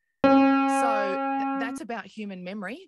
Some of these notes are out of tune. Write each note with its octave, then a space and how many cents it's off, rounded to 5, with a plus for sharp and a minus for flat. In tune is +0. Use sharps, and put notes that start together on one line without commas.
C#4 -35